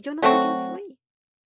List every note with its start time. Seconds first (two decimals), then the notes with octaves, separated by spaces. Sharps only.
0.22 F#3 A3 C4 F#4